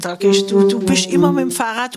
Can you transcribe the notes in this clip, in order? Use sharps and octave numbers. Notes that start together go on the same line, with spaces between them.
G3
G3
F#3
F3